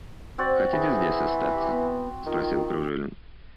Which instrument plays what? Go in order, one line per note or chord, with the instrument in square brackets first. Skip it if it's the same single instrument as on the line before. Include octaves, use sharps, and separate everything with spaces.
[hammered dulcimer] C4 F#4 D5
[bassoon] E3 [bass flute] G#4
[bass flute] G4
B3
[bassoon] D#3 [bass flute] F4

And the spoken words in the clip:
Хотите здесь остаться? Спросил Кружилин.